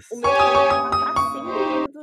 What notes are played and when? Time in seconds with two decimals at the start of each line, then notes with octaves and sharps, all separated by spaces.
0.24 G4 C#5 G#5 C#6
0.39 D#6
0.55 C#6
0.70 D#6
0.92 D#6
1.16 C#6
1.47 D#4 G4 C5